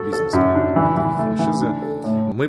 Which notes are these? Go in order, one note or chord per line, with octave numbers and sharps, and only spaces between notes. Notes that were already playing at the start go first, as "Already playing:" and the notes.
Already playing: F#4 A4
A4
F#2
D4
E3
E3
A3
E3
D4
A4
A2